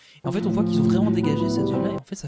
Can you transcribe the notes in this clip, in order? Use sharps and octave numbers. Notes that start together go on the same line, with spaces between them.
F3
A2
F3
A2
E4
F#3
B3
E4
G3
C4